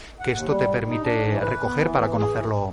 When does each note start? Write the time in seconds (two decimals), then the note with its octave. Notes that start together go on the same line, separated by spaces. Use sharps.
0.20 F#5
0.32 D#2
0.47 G3
0.87 D#4
1.02 D4
1.27 E3
1.40 B4
1.64 B3
1.82 E3
2.01 E3
2.17 G#4
2.36 E3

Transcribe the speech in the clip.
que esto te permite recoger para conocerlo